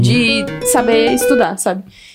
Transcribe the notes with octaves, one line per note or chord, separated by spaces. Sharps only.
D#3
C#4
D#3
B4
B3
D4
G5
B4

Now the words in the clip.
De saber estudar, sabe?